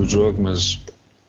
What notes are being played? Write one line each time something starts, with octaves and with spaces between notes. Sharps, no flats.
F#1